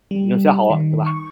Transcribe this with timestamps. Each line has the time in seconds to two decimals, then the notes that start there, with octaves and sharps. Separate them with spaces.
0.11 G3
0.70 D#3
1.06 C#6